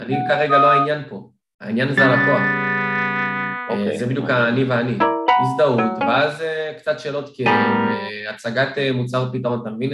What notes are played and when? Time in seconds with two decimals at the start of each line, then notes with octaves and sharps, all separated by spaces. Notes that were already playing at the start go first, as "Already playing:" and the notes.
0.12 F#5
0.50 F5 D#6
1.97 C#3 G3 B3 A6
5.00 E4 A#4 D5
5.28 F#5 A#5 B5
5.78 F#3
6.01 C#4
7.46 A2 G3 B3 A#4 G#5 A#5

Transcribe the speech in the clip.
אני כרגע לא העניין פה, העניין זה הלקוח. אוקיי, זה בדיוק מעניין. אני ואני. הזדהות, ואז אה, קצת שאלות כאב, אה, הצגת אה, מוצר פתרון, אתה מבין?